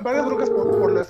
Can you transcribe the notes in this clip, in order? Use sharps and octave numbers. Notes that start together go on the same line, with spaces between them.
A#3 A4 B4
G#4 A#4
A#3
G4 A4
A2
F#4 G#4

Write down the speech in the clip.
varias broncas por, por las